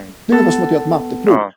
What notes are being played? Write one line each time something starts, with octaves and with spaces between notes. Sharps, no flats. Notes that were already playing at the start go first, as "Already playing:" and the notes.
B3 A4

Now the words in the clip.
Mm. Det är ungefär som att du gör ett matteprov ja.